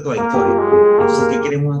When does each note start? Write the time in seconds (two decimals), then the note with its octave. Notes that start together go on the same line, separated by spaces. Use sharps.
0.17 A#3 A#4
0.34 G4
0.45 F4
0.58 G#3
0.72 G#4
0.98 A#3 G4
1.19 A#4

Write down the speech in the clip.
toda la historia. Entonces, ¿qué queremos